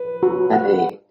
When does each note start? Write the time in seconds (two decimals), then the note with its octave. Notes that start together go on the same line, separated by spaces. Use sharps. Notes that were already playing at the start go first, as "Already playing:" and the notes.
Already playing: B4
0.23 F#4
0.53 F#5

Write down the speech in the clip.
นั่นเอง